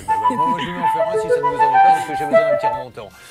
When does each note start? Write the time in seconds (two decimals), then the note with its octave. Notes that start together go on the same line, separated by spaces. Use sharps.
0.08 A5
0.24 B5
0.38 B5
0.83 A5
0.98 E5
1.13 A4
1.29 B4
1.43 B5
1.59 A5
1.74 G5
2.33 E5
2.49 D5
2.63 A5